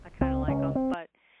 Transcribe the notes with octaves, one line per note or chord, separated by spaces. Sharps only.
C#2 C4
C#2 C#4
C4